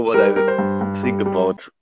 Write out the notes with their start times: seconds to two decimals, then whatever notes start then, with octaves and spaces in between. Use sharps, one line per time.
0.14 G3 A#4
0.36 G3 A#4
0.48 C5
0.58 G2
0.81 G2
1.03 G3
1.26 G3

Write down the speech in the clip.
what I think about